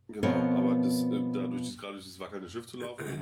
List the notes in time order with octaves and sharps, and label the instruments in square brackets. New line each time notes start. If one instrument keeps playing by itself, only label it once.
[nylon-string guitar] B2 F3 B3 C4 A#4 C#5